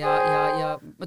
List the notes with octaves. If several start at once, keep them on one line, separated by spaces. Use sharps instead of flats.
G#4 C5 G5 C6